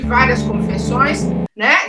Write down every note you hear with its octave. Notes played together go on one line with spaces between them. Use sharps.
D2 A3
D3 G3
D2 G#3
F3 A3
D2 A3
D3 G3
D2 G#3
F3 B3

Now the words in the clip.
várias confessões, né?